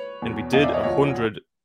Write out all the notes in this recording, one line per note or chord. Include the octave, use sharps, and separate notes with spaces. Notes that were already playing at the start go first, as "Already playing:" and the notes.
Already playing: B4 C#5
E2 B2
E2 B2 D#5 F5
D5 E5
C#5 D#5
D2 D3 F3 C#5 D#5